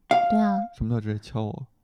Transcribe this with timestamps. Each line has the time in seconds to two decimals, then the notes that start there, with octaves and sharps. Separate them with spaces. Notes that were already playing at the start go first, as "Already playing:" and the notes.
0.11 F5